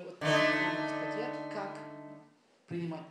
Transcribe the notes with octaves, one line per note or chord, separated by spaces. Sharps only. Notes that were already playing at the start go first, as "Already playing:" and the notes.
D3 A3 D#4